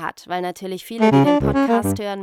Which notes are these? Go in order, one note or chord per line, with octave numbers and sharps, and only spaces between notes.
A3
C#3
D4
C#2
C#4
A#3
G2